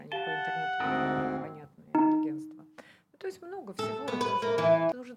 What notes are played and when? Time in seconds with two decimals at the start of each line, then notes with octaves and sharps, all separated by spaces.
0.12 G4 F5 F#5 A5 G7
0.80 D2 G#2 C4 A4 A#4 D#5
1.95 D#4
3.79 A4
4.08 B3
4.21 B4
4.42 A#3
4.58 E3